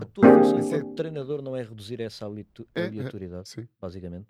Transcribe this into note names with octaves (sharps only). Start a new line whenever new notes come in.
A#3 C4 D4 G4 G#4